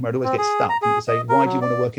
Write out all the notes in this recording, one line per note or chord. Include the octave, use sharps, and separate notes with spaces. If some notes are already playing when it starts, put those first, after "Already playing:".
C4
G#4
A#5
G#4
D#5
A#4
F#3
D5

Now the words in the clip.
Where I'd always get stuck, and it would say, "Why do you want to work